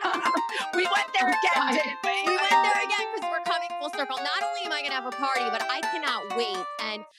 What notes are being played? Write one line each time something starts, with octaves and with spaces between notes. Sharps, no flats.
C5 D6
C6
G4 A#5
A5
D#4 G5
F#5
C5 F5
E5
C5
C5 A5
C5 A5
C5
G4
D#5
G4 A#5
G4
A4
F4
F4 B5
F4
G#4 G5
C#5 F#5
G#4 F5
G#4
G4
D5
G4 F#5
E4 G5
B4 A5
D5 B5
F#4
D5
D#4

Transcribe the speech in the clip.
we went there again, didn't we? We went there again because we're coming full circle. Not only am I going to have a party, but I cannot wait. And